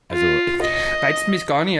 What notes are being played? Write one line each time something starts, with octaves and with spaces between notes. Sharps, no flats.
F4
D#5